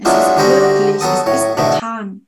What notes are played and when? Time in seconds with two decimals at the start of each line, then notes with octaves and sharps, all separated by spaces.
0.05 F#3 G#3 B3 D4 E4 F4
0.37 D3 G3 F#4 C5 D#5 B5
1.01 F#3 B3 A4 D#6
1.26 A2 C#5
1.57 G#2 B2 D3 A3 B3